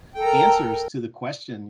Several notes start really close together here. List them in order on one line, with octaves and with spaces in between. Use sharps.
G5 A4 A#5 A#4